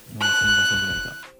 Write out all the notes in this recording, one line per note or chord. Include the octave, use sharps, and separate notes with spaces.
F#6